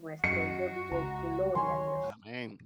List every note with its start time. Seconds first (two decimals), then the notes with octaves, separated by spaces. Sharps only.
0.24 F#2 F#4 D#5 C#7
0.92 C#2 A#5
1.55 D#3 F#3 C#5 G#5 C6